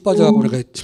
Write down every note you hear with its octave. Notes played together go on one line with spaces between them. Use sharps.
G#4
G#3
A3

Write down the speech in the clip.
빠져갖고 그러니까